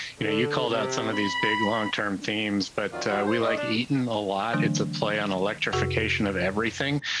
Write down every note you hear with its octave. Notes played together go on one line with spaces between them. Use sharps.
D3
C3
B5
F2 D#3 F#3 D4 F4 D5
E3 F3 G3 F4 F#4
C5
A2 G#3 D#5
D4
D3 E3 F#3 A3 D4
F2 C3 F#4 G#4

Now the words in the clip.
you know, you called out some of these big long-term themes, but uh, we like Eaton a lot. It's a play on electrification of everything,